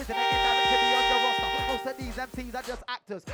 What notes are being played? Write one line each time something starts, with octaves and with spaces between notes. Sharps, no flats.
G4 A#4